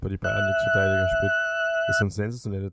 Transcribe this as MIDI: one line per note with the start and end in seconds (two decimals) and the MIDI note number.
0.24 2.02 76
0.24 2.02 90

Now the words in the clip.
bei den Bayern Linksverteidiger spielt, das sind sensationelle